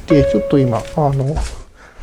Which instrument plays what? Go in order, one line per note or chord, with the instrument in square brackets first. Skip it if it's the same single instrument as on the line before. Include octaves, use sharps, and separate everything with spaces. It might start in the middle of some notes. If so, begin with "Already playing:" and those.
[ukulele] C#5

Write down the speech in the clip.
でちょっと今あの